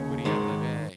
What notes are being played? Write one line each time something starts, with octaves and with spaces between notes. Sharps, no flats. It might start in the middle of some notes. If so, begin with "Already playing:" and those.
Already playing: D#2 C#3 C#4
G#2 D#3 G#3